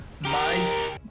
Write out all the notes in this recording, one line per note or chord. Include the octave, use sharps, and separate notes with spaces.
G4 A#4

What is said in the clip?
mas